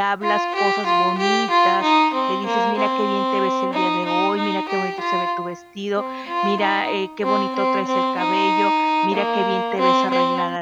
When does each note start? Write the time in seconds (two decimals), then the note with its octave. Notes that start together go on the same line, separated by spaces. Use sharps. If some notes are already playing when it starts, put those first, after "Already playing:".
0.22 F4
0.54 G4
0.86 F4
1.18 G4
1.50 F4
1.82 D#4
2.14 C4
2.45 A#3
2.77 C4
3.74 D#4
4.05 D#4
4.36 D#4
4.68 G4
5.00 F4
5.96 C4
6.28 F4
6.59 D#4
7.23 C4
7.55 C4
7.87 C4
8.18 D#4
9.14 A#3
9.77 C4
10.10 C4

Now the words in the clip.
hablas cosas bonitas, le dices, mira qué bien te ves el día de hoy, mira qué bonito se ve tu vestido, mira eh, qué bonito traes el cabello, mira qué bien te ves arreglada